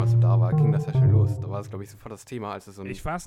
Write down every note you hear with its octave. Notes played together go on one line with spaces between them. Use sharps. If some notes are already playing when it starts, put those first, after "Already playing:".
Already playing: A#2
D#3
D3
C3
G2
G#2